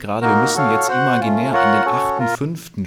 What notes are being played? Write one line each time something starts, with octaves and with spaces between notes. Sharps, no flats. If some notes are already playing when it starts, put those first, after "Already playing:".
A#3 D#4 F#4 A#4
F#4 A4 C#5 F5
F#4 C5 F#5
A3 C#4 F4
F4 A#4 C#5 F#5
C#4 F#4 A4 C#5
F4 A#4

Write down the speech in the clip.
Gerade wir müssen jetzt imaginär an den 8.5.